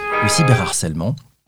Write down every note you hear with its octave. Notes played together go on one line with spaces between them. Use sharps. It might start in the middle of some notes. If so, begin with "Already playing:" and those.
Already playing: G#4
D#3 G3
G#2 G#4
G4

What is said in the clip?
le cyberharcèlement,